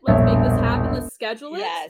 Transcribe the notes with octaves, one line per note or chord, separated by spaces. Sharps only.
E1 A#1 G2 C#5 E5